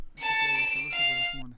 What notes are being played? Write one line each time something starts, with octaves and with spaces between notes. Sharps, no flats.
A5 C#7
D7 E7
F5